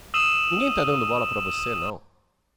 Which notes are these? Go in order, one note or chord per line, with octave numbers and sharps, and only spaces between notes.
D#6 E6 D#7 E7 F#7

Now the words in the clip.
Ninguém está dando bola para você, não.